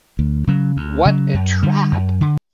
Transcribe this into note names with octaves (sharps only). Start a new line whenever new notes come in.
D2
C#3 F#3
D2
C#3 F#3
F#2
D3 G3
F#2
D3